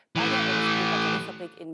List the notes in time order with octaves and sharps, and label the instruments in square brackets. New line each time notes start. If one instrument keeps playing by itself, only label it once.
[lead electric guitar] E3 A3